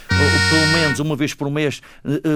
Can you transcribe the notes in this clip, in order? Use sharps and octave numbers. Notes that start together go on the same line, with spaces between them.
F#2 F#4 A#4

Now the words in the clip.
uh, pelo menos uma vez por mês,